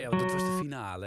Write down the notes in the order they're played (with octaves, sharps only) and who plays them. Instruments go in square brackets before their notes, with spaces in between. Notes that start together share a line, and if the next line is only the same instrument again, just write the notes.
[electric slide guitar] F#3